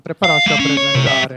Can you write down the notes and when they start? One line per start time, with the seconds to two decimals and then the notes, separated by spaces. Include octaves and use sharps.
0.24 F5
0.46 G#3 F5
0.60 C#4
0.77 C#5
0.95 C3
1.07 G3 E5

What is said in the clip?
prepararci a presentare